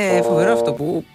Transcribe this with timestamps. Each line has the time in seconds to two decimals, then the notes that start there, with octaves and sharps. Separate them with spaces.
0.09 A#2
0.24 A#2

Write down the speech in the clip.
φοβερό αυτό που